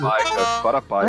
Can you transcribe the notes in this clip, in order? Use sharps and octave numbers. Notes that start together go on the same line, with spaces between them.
A#4
E4
A4
A#3